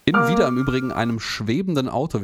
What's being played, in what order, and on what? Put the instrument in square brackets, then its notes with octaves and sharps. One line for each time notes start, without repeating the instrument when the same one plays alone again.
[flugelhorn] A#3 [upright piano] D6 F6